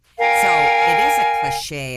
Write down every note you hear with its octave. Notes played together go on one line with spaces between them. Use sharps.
A#4 F5 G5 G#5